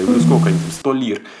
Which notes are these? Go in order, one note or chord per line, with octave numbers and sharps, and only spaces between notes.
B3
A#3
E3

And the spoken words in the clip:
Я говорю, сколько они там, 100 лир,